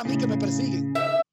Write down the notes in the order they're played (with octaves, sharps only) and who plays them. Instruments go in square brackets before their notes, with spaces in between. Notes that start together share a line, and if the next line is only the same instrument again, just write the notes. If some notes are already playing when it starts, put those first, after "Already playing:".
[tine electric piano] A2 [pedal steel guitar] C#3
[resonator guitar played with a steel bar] E5 [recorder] E6